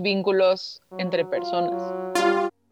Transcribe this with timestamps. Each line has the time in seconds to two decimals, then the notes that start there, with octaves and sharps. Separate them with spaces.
0.91 F#3
1.35 F4
1.71 F#3
2.15 G3 F4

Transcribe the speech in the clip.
vínculos entre personas,